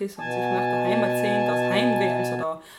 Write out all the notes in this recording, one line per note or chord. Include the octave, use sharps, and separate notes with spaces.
B2 G#5 A5